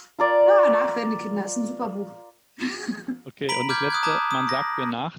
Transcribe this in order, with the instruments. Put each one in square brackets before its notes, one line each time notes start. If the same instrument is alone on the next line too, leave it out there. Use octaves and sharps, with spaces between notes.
[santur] F4 A#4 D5
[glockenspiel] A#5 B5 B6 D7 F#7
D6 F6 G6 G#6
D#6 F#6 G#6
A5 A#5 D6 D#6 G#6
D#6
A#6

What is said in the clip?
ja, Nachwendekinder ist ein super Buch. Okay, und das letzte, man sagt mir nach,